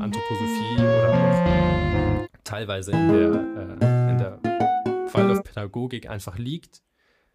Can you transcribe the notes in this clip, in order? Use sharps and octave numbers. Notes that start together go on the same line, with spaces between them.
A#4
A#2 A#3 C#5
C3 F3 A#3
G1 D#2 F4
G#2
E3
G#3
C4
B2
F4
F#5
F#4
G3